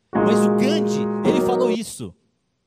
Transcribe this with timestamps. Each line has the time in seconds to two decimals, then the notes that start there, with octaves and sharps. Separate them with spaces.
0.13 A#2 G#3 D#4 F#4
1.25 D#3 F#3 A#3 D#4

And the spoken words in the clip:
mas o Gandhi, ele falou isso.